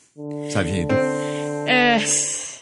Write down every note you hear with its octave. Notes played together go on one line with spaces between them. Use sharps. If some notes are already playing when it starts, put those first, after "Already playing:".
D3
C4